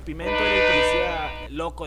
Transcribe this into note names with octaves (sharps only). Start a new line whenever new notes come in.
D4 D#4 B4